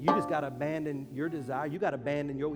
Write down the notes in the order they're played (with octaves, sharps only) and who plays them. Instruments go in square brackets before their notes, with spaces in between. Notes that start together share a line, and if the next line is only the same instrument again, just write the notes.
[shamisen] F3 D4